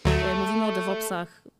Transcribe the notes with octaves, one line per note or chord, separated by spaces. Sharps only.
D2 F#3 A3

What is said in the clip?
e, mówimy o DevOpsach,